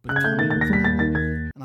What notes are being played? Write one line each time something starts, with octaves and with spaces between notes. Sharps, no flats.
C#3 F#6
G#6
A3 G6
D#3 A6
A6
D#2
A#6
G3 B6
D#2 A6
D#3 A6
D#2 G#6